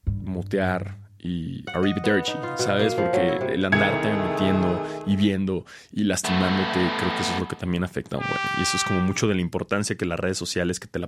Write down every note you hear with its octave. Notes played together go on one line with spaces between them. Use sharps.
G2
F#5
D#5
B3
D#4
F4
B2
A#3
F3
F#3
E4
C3
C2 D#3 A3 G#4 G#6 C#7
A3 B3
G4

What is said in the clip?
mutear y arrivederci, ¿sabes? Porque el andarte metiendo y viendo y lastimándote, creo que eso es lo que también afecta a un buen. Y eso es como mucho de la importancia que las redes sociales que te la